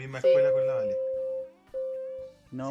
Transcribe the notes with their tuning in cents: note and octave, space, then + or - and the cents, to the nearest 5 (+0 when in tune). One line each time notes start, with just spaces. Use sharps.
C5 +10
C5 +5